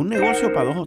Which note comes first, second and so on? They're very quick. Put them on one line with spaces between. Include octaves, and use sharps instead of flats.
C5 D#4 F#5 A#4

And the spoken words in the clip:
un negocio para dos o